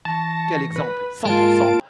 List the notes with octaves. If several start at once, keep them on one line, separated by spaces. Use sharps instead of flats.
E3 A5 C#6 A#6
B4
G#2 G#3 A#3 F4 A#4 A5 D7